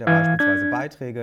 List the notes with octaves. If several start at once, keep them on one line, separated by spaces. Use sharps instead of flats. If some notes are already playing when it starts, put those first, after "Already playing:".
E3 F5 G#6
D4 G#6